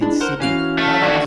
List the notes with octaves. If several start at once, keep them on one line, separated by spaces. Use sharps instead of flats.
E3 G#3 D4
A#4 C5 F#5
E3 C#4 F#4 F5 F6
A3
D#2 A3 D4 F#4 D5